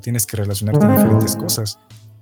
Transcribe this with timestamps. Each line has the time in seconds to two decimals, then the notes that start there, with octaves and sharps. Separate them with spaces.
0.72 D3
0.80 G#3
0.89 C4
0.97 G#3
1.05 A2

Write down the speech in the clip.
Tienes que relacionarte en diferentes cosas.